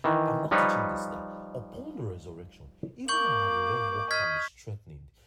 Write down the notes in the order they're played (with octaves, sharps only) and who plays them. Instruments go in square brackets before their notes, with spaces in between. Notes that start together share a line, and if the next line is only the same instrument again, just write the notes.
[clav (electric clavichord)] D#3 E3
F3 G3 D#4 B4 C#5
[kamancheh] A#3 D6 [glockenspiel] C#6 G6 F#7
[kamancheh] D#5 [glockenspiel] F6 G#6 B6